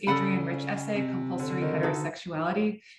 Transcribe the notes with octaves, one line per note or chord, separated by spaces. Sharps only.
C#3 A4 D5 F#5 B5
C3
D3
D3
D#3
D#3
D3 D#4 F#4 A4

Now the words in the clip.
Adrienne Rich essay, Compulsory Heterosexuality,